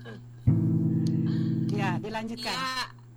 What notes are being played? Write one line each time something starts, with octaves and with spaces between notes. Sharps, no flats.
A2 C3 D#3 E3